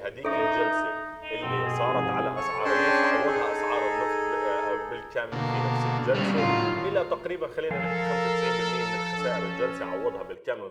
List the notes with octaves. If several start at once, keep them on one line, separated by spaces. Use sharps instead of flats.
D#4 A4 E5
D#4
F#1 B2 C4 A4
G#4
G#2 C3 F3
A4 C#5 C#6
C#4 D4 G#4 G5 A5 C6
D#4 G#4 A4
B2 D3 A#3
C#3 G3
A2 D#3 F#3 F4
F3 A4 A#4 F5 G#5
C#4